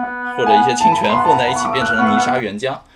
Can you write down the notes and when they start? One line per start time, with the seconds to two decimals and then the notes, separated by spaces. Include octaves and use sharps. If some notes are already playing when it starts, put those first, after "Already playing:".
Already playing: B3
0.46 G#5
0.81 A5
0.92 B5
1.03 A#5
1.10 C6
1.14 B3 B5
1.25 A5
1.31 A#5
1.48 B5
1.56 C#6
1.65 D6
1.73 E6
1.81 F#6
1.90 F6
1.99 B3 C#6
2.07 E6
2.16 B3 F6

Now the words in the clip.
或者一些清泉混在一起变成了泥沙原浆。